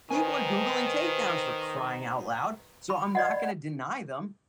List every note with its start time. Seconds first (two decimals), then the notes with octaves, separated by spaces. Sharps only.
0.10 D#3 B4 C5 G#5
2.90 B5
3.15 D5 D#5 F#5